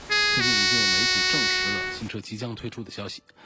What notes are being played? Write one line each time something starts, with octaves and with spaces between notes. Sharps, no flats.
G#4
F#4